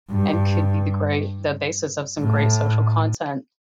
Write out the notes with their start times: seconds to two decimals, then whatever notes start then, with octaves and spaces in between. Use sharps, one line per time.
0.10 G2
2.19 A2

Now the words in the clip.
and could be the great the basis of some great social content.